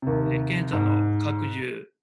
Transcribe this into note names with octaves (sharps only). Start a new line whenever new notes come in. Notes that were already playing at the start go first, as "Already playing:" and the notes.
D#2 C3
G#2